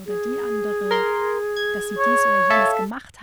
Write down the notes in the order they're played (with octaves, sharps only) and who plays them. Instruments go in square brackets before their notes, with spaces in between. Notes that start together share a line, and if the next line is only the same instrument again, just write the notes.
[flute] G#4
[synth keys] A#4 C6
G#6
[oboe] C#5
[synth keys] A4 E5 A5 [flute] F5